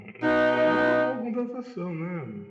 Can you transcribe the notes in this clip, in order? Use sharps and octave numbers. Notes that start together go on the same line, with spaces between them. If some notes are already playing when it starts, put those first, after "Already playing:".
B2 D#4